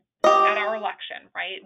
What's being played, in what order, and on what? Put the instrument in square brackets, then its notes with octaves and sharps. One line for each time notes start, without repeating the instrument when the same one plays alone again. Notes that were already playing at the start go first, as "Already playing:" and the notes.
[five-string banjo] G4 D#5